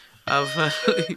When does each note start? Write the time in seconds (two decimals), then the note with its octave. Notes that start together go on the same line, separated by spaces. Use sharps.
0.29 D#5
0.83 B4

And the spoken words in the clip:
אבל